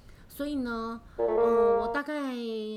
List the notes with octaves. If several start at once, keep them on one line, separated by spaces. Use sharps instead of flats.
A#2
A3
A#3